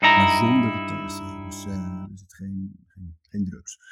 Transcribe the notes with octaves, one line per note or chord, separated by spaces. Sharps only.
G2 D#4 E4 A#5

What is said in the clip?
Maar zonder de THC. Dus eh, er zit geen, geen, geen drugs.